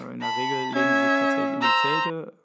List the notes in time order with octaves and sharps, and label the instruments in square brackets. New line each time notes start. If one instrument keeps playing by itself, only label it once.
[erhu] A5 [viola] B5
[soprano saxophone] C#4 [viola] E5 [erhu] G#6
[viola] C5 A#5 [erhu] E6